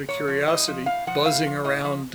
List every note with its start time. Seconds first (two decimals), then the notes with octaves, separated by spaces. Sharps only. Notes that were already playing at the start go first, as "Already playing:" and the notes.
0.08 A#2 C#5
0.28 F3
0.48 A2 D#5
0.68 F3
0.86 A2 F5
1.07 F3 F#5
1.25 A2 F5
1.46 F3
1.64 A2 D#5
1.84 F3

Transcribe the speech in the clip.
of curiosity buzzing around